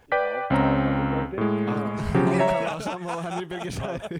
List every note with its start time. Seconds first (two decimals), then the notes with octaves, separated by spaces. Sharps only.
0.12 B4 D5 G5 D6 G6 B6
0.50 C#2 C4 C#4 A#5
1.38 A2 G#3
2.14 C#3 F3 F#3 G4
2.39 C#5 E5 A#5